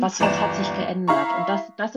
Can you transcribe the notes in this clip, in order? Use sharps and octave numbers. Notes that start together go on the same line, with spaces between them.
G1 D#2 E3 D5 A#5 E7
E4 F5 A#5 C#6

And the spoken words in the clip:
deswegen Was, was hat sich geändert? Und das, das